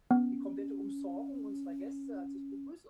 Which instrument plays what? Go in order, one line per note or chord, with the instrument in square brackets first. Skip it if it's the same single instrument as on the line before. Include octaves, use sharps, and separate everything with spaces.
[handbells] B3 [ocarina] C#4